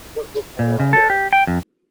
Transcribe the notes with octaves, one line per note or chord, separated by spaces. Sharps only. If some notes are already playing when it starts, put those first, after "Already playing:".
A#2
C#3
A4
G4
G5
F2